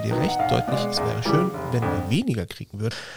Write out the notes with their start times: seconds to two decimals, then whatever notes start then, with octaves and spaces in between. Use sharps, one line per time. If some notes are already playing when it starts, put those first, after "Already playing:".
Already playing: D#5
0.11 D#3 F#3 B3
0.28 F#5
0.39 B1 F5
0.68 B2 G#3 D5
0.97 E2
1.25 C#3 E3 G3
1.54 F1
1.82 F2 D3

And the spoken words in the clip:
dir recht, deutlich, es wäre schön, wenn wir weniger kriegen würden,